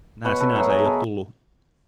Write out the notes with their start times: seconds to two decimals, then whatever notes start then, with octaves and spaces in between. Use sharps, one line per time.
0.25 B2 B4 C#5
0.40 A4 B4
0.55 F#3 A3 G#4 A#4
0.70 G#4 A#4
0.85 B2 A4 B4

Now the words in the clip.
nämä sinänsä ei ole tullut